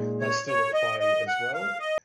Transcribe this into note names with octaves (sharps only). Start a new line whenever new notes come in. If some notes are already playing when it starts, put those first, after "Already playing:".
Already playing: A#2 G#3 D#4
C#5
C#5
D#5
D#5
F#5
F5
D#5